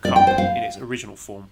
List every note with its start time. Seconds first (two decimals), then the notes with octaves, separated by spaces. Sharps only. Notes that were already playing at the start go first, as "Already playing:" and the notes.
0.05 D5
0.16 G5
0.27 C5
0.38 F5